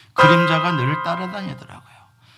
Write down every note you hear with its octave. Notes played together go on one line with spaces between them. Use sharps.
C5 B5 D#6 F6 G6